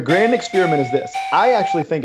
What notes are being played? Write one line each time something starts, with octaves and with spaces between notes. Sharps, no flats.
F5
F#5
G5